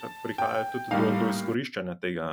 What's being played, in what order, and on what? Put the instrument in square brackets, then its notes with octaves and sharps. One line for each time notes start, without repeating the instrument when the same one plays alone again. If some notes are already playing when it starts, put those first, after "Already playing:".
Already playing: [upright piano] A5
G5
[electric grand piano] A2 G3 A#3 D#4 [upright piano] F5